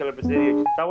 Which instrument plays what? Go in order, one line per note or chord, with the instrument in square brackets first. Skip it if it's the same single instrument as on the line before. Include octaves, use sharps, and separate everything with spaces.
[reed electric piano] F2 B3
D4 G#4
G#5